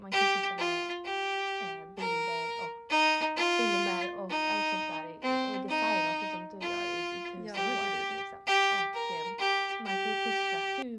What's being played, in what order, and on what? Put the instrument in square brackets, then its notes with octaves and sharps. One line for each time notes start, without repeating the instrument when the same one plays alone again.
[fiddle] G4
F4
G4
A#4
D#4
F4
D#4
C4
D#4
F4
G4
G4
A#4
G4
G4